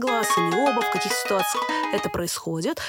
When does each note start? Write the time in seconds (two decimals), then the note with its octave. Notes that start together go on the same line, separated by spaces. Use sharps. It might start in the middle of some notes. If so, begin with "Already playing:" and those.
0.07 G#4 D#6
0.23 D#5
0.30 C#6
0.37 G#4
0.51 G#4 F#5
0.66 D#5 F#5
0.81 G#4 F#5
0.95 D#5 F#5
1.10 B4
1.25 D#5
1.39 D#5 G#5
1.54 B4 C#6
1.62 B5
1.69 D#4
1.83 G#4
1.98 D#5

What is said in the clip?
глаз или оба, в каких ситуациях это происходит.